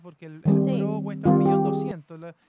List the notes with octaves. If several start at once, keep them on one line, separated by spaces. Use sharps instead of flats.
D#3 G3 C4
D#3 G3 C4 F4
G4
G#4